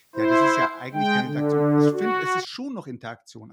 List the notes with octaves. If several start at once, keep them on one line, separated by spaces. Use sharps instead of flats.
E4 C5
G#3 G5
D3
F#4